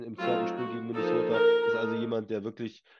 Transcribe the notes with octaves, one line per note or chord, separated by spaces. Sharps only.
F#3 A3 C4 D#4 F4
F#4
F3 A#3 D#4 A4
A#4
A3 D#4